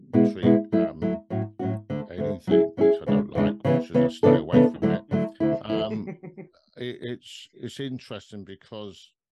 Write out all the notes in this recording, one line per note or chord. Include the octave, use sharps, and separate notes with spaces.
B2 G#3 B3 E4
B2 G#3 B3 E4
F#3 A3 E4
F#3 A3 E4
A2 F#3 C#4 F#4
A2 F#3 C#4 F#4
D2 D3 A3
D2 D3 A3
F#3 C#4 E4 G#4
F#3 C#4 E4 G#4
E2 C#3 G#3 D4
E2 C#3 G#3 D4
C#3 E3 B3
C#3 E3 B3
C#3 E3 B3 D4 A4
C#3 E3 B3 D4 A4
D3 F#3 A3 E4
D3 F#3 A3 E4
D2 D3 A3 E4
D2 D3 A3 E4